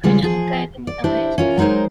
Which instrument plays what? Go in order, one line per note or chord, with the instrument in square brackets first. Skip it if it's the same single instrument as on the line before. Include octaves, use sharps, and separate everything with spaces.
[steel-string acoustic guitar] C#3 G3 G#3 F4
F3 G#4
D5
D4 E4 G4 C5
C#4 F4 A#4
F#3 G#3 D#4 A#4 C5